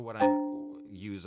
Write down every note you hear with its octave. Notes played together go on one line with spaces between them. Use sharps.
D4 C5 G5